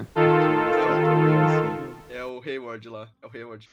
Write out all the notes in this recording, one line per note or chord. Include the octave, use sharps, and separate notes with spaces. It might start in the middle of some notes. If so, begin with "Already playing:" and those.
D#3 F4 A4